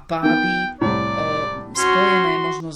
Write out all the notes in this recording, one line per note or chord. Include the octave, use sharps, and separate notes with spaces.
D#3 B3 G5
C2 A2 D5
C#4 F#4 C6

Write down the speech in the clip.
pády spojené možno